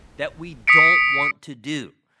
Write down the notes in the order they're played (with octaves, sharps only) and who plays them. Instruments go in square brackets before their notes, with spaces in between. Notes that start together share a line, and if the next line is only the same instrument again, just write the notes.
[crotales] D#6 B6 C#7 D7